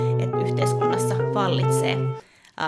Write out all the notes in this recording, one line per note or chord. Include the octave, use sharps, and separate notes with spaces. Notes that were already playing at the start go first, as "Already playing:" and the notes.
Already playing: B2 A4
B2 G#4
G#4
G#4
A4
C3 A#4
A4